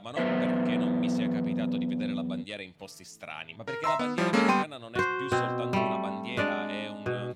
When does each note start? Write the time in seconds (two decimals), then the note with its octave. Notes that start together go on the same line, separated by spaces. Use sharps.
0.17 E2 F#3 B3 B4 C5 E5
3.68 A#4
3.84 E5 A#5 C6 E6
3.99 B3
4.18 F3 G3 E4
4.33 G#3 A#3 C#4 A4
4.48 G3 B3 G5 C6 D#7
4.95 F#4 C5
5.32 B2 C4
5.73 G3 A3
6.37 G#3 D4 D5
7.06 B2